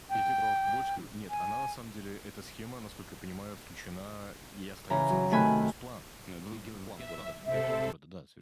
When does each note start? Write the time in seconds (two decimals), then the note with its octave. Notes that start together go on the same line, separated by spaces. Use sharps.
0.10 G5
1.30 G#5
4.90 C#3 E3 A#5
5.10 F#3
5.31 C3 D#3 A3 G#5 B5 F#6
6.96 E5
7.46 C3 C4 A4 E5